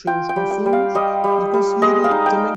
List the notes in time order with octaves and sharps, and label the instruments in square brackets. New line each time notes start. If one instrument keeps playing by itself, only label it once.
[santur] F4 G5
G5
G3
G5
G3
F5
G3 D#5
G3
G3
G#3 D#5
F5
D#4
G5